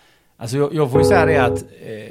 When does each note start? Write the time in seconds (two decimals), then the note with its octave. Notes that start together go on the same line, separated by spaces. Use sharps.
0.95 C#2 G2 C4 G#4 B4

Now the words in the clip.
alltså jag, jag får ju säga det att